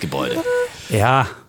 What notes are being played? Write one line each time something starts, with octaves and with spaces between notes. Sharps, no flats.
D#4
B4
E4
B4